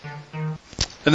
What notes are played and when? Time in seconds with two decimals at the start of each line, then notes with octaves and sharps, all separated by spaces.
0.04 D3
0.33 D#3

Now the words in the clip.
And